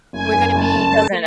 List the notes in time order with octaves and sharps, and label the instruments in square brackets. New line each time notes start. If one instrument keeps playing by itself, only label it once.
[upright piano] F#1 [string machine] G#5
[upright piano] F#1
[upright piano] F#1 [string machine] A5
[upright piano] F#1